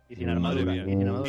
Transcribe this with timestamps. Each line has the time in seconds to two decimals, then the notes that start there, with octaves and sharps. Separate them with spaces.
0.18 F2
0.50 F#2
0.83 G2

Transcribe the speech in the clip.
Y sin armadura, y sin armadura.